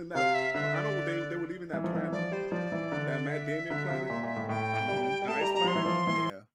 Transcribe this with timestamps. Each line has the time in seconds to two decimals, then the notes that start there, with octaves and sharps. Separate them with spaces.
0.15 C3 F5
0.35 E5
0.54 D3 E5
0.75 D5
1.73 E3
1.84 F3
1.95 E3
2.12 F3 D5
2.32 G3 C5
2.52 F3 D5
2.72 E3
2.92 D3
3.30 E5
3.70 D3
3.90 C3
4.10 A#2
4.23 A#2
4.36 A2
4.49 A2 G5
4.88 G3
5.22 G3
5.28 A3 A5
5.41 G3 A#5
5.55 G3 A#5
5.64 F3 C6
5.75 E3
5.86 F3
6.07 E3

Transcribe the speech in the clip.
in that. I know they they were leaving that planet, that Matt Damon planet. Um, um, the ice planet. Yeah.